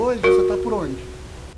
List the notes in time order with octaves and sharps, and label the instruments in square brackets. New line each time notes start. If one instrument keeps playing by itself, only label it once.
[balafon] F#4 A#4